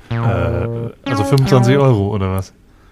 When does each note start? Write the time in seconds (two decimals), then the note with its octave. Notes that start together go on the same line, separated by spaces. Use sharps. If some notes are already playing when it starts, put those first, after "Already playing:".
0.11 A#2
1.06 C#4
1.46 G3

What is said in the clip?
Äh, also 25 Euro oder was?